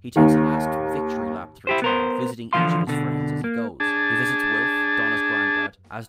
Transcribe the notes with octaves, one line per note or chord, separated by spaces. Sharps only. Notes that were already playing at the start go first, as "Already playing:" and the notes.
D#2 D#3
E4 G4 C5
B3 A#4 C5
D3 E3 F3 F5 C6
B2 D3
A#3
D4 G#4 A5